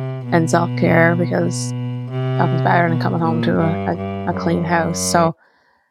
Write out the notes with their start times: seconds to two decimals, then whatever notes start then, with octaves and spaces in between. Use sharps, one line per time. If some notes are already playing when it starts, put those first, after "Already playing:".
Already playing: C3
0.25 B2
1.38 B2
2.11 C3
2.86 B2
3.22 A#2
3.59 G2
3.96 G2
4.33 F#2